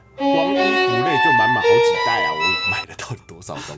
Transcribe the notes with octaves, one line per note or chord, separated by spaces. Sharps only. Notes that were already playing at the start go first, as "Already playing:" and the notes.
C#4
F#4
A5
A#4
B5
E6